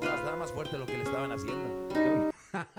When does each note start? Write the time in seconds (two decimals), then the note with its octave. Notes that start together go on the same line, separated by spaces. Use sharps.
0.02 F4 B4 C5 F5
0.65 G5
0.88 G#4
1.06 C#4
1.48 F#3
1.90 G3 D#4